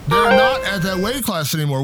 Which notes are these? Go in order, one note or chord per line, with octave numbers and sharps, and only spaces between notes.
A#4 D6
F5
C5 G5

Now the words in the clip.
They're not at that weight class anymore.